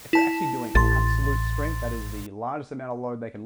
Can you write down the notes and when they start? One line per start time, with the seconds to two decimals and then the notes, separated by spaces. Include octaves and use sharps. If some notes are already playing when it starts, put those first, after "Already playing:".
0.13 E4 A5
0.75 A1 C6 A6